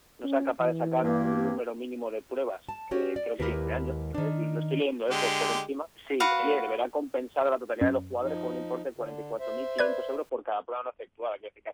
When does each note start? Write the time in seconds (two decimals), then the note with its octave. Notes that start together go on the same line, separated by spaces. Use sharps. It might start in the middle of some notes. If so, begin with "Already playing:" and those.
0.24 C#4
0.60 E3
1.02 G2 A#3
2.69 A5
2.91 C#4 F#4 G4 C#5
3.16 D5
3.40 D#2 G#3 E4 G4 A#4 B4
4.14 D#3 D4
5.11 D3 G#3 G4
6.20 F#4 B4 F5 F#5
7.81 F#2
8.22 F3 D#4
8.96 D3
9.40 C5 E5
9.79 B4 D5 G#6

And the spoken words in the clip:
no sea capaz de sacar un número mínimo de pruebas, eh, creo que 15 años, eh, lo estoy leyendo eh, por, encima, sí, deberá compensar a la totalidad de los jugadores con un importe de 44.500 euros por cada prueba no efectuada, que, que al